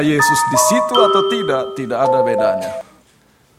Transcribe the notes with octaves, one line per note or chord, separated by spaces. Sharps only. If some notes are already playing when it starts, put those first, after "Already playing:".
A#5 D#6 A6
D#5 B5 C#6
G4 D#6 E6 G7
C5 A5
E5